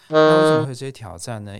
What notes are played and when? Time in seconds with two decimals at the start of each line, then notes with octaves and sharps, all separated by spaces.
0.12 D#3